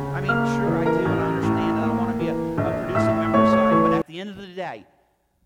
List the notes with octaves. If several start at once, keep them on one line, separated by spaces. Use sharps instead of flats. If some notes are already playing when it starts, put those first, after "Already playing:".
Already playing: D2 C#3
A#3 F5 F6
E3
A#4 A#5
A1
A2
A#3
E3
A#1
A2 E5 E6
A3 C#5 C#6
C#5 C#6
E3 C#5 C#6